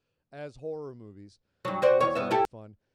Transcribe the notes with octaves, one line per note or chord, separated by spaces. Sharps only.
G2 F#3
F#4 C5 D5
E2 C#5
G2 B3 E5
E4 G4 A4